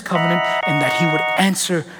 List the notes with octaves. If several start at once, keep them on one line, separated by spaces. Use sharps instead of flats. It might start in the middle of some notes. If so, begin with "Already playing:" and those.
D#5 E5 F#5 A#5 B5
D#5 F#5 A#5 C#6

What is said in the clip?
covenant and that he would answer